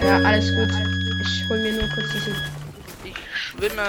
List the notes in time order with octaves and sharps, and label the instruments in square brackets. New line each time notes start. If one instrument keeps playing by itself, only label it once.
[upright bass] F#2 [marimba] C#4 A#4 C#5 [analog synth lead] G#6
[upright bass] D3